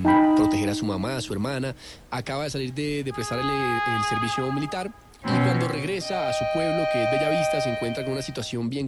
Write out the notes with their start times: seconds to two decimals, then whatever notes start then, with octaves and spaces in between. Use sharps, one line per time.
0.05 D#4 G5 B5
3.13 G#4
5.25 B2 C4 C#4
6.03 D#5 G5